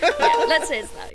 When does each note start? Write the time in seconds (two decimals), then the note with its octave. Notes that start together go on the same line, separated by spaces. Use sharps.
0.11 D5
0.22 A#5
0.34 A#4